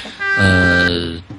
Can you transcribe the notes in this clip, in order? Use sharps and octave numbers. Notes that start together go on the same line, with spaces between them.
G4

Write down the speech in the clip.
呃，